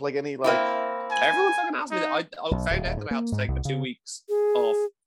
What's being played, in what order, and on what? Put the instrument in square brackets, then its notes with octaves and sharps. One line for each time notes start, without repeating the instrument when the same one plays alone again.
[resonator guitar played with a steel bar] A#3 C4 E4
[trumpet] G#5
D#4
[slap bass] B1
D1
D#1
G#2
A#3
G#2
C2
C#3
[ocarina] G#4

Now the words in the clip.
Like any like Everyone fucking asked me that. I, I found out that I had to take the two weeks off.